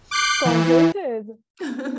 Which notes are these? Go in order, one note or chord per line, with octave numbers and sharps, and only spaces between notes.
D6 F#6 G6 C7
E3